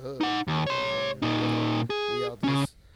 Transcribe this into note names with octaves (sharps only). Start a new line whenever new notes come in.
D#4 F#5
D#2
C#5 C6
A#2 D#4
G#4
C#3 C#4